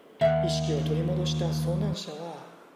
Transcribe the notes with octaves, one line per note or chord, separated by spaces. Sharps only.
D#2 E5 F#5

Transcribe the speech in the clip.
意識を取り戻した遭難者は